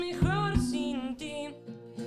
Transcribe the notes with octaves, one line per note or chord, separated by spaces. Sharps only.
D#3
B3